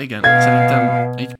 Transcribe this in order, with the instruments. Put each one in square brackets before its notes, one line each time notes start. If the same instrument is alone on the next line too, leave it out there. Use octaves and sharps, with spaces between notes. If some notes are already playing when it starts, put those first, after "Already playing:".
[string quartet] B2 [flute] F5 [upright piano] G#6